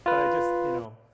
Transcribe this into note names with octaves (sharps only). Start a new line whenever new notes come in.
F4 B4